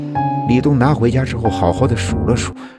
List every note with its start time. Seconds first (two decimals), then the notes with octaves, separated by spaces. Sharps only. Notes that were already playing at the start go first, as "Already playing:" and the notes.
Already playing: D3
0.15 C#3 G#5
0.48 D#2
0.80 E1
1.12 E1
1.45 F#2 G5
1.76 F#1
2.09 D2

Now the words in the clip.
李东拿回家之后，好好的数了数，